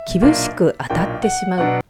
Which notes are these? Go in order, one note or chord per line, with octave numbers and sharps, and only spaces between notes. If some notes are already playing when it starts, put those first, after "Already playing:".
Already playing: E5
B1 A#2 A#3 D4
B1 A#2 A#3 D4 G5
F#5
B2 F#3 B3 D4 F#5